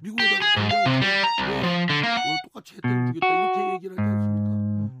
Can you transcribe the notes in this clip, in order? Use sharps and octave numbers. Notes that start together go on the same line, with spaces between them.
G4
G#4
G#2
F5
C3
G3
A#5
C2
F3
D3
A#3
F#5
B2
F#4
G#2